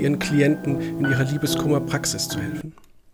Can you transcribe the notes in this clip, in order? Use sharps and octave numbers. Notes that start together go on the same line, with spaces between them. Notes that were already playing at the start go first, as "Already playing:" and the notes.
Already playing: B1 B2 G#3
G6
A1 A2 E3
F#6
E2 C3 E3
F1 D#2 D3 G6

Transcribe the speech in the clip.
Ihren Klienten in ihrer Liebeskummerpraxis zu helfen?